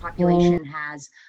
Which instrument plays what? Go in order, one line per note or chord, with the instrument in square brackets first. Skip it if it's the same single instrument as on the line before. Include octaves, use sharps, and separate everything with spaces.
[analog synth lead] F3